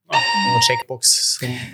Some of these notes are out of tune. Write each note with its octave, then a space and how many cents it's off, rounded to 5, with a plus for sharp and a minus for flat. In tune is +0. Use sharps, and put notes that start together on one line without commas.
A#5 -5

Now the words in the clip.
Nei, ikke Noen checkbox som